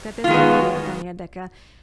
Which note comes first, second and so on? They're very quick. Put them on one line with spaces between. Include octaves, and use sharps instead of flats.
F4 D#3 G#3 B3 F#4